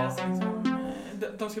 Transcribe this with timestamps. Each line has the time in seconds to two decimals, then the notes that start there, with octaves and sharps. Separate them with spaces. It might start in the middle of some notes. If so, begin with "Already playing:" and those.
Already playing: C4
0.18 F#3
0.41 A3
0.65 C4